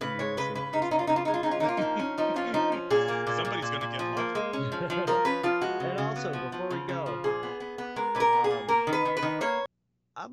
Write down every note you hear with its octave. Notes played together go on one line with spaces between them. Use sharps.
C#3 B4
G#3 C#5
C#3 B4
C#3 B4
C#3 D#4
F4
C#3 D#4
F4
C#3 D#4
F4
G#3 D#4
F4
C#4 D#4
F4
D#4
A#3 F4
F3 D#4
C#4
F3 D#4
C#4 F4
F3 D#4
C#4
A#2 G#4
A#3
A#2
A#2
A#2
A#2
F3
A#3
G#3
C#4
F3
F3
F3 A#4
C#4 B4
F3 F4
G#3 F#4
C#3
C#3
B3
F3
F3
C#3
C#3
F3
A#2 G#4
B3
B3
B3
G#3 A#4
A#2 B4
A#4
B3
G#4
A#2
A#3 A#4
D#3
B4
D#3
B4
D#3
A#3 C#5